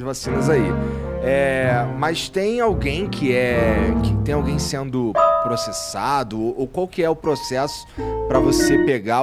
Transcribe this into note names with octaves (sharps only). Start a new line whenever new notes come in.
C#2 G#3 A#3
F3
A#1 C3
B1 F2 A2
A#2 G3 C4
C2 F2 E3 G3 A3 A#3
G#2
D2 C3 F3
D5 E5 B5 D#6 E6
A#5
A1 C4 A4
G1 F3 D#4 F4 A#5 C#6
F#3 D4 D#4 F#6 A#6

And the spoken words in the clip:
vacinas aí. É, mas tem alguém que é. que tem alguém sendo processado? Ou, qual que é o processo para você pegar